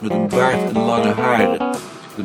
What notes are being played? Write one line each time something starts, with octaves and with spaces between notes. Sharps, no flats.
F3 G3
F#3 G#3
F#3 G#3
G3 A3
G#3 A#3
A3 B3
A#3 C4
B3 C#4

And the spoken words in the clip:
met een baard en lange haren. De